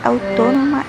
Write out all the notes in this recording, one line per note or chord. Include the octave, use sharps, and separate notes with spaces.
G3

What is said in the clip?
autónoma